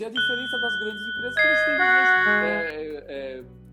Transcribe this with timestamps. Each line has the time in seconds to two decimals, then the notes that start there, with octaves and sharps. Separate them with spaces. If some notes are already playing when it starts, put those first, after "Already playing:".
0.16 F#6 G7
1.37 D#5 G#6 C7
1.80 F#4 F#5
2.26 G#3